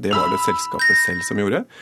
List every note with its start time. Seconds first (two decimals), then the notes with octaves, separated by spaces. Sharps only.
0.11 B5 E6 F7
0.79 G6 A#6